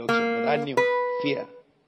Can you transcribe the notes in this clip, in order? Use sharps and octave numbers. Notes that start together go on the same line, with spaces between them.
A#3
B4